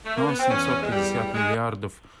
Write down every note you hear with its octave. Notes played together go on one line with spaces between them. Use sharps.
A3
A#3
B3
C4
E2 C#4
G#3
E2 G3
G#3